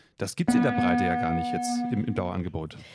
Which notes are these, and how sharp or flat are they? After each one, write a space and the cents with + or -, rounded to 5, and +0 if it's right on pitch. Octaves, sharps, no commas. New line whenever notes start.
B3 -30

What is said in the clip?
das gibt es in der Breite ja gar nicht jetzt im, im Dauerangebot.